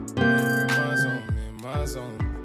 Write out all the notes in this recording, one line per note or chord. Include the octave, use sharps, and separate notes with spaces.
C3 A#3 G6